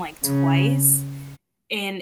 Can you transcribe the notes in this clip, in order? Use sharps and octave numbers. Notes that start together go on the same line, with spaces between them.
C#3